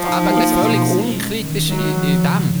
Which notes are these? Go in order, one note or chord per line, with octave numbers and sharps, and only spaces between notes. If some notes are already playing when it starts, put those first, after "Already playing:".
Already playing: F3
D#4
A#3
B2
C#4
G#3
D#3
F#3 G#3
F3
C#3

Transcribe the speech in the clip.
das Aber muss der völlig so unkritisch in, in dem.